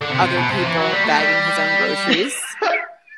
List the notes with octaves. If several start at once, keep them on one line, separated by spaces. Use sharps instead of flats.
D3
C3
C3
B2
C3
E3
F#3
G3
A3
G3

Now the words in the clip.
other people bagging his own groceries.